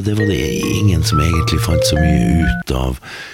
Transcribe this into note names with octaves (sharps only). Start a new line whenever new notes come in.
A#4
A2
E6
A#2
C5
F3
F#6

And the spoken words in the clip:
Og det var det ingen som egentlig fant så mye ut av